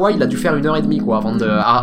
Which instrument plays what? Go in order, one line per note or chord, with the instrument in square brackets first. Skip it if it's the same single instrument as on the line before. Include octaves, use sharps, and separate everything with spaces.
[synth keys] F3 G#3 B3 D#4
F3 G#3 B3 D#4
B2 F#3